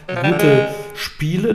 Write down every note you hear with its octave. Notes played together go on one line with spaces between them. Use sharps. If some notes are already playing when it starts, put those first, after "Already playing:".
F#3
F3
G3
D3
G#3